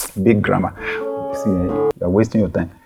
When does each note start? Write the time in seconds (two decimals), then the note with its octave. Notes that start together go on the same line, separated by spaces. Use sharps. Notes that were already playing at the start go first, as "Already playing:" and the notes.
0.77 A3
0.98 C#4 G#4
1.29 D5 D#5
1.69 A2 D3 G#5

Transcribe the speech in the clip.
big grammar. See, eh, you're wasting your time.